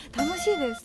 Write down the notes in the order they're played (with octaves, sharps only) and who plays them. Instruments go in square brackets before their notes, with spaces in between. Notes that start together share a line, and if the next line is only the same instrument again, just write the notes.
[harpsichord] F5